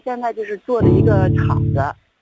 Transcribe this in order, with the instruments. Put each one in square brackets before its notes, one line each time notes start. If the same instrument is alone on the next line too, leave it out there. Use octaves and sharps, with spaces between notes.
[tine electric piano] B1 F#2 A2 D3